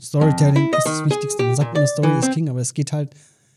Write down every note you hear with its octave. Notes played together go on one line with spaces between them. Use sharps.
F2
E4
D#5
D#3
G#4
G4
A#2
D5
E3
C4